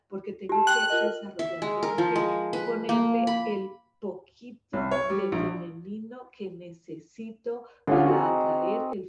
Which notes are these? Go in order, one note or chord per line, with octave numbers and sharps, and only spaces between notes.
G4 A5
G5 F#6
F4 A#4 D#5
E5
G#3
A#4
F3
G#3
B4
A#3
B5
C2
C#5
G3
A#1
D3 C#4 F4 G#4
C4 D#4 F#4 A4